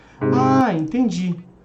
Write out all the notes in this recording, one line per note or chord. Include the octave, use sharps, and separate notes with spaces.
G#2 C3